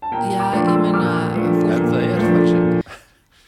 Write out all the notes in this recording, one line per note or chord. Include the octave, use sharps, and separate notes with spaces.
A5
A#2 G5 A#5
A#5 D6
F3 A3 D4
C6 E6
A#2 D6 F6
F3 A3 D4
A#2
F3 A3 D4
A#2